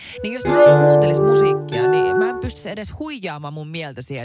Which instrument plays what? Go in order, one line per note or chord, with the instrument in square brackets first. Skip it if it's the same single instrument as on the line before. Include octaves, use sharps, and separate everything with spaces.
[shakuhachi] B4
[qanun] D4 F4 G#4
D3
[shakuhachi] G4
[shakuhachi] F#4 [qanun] A5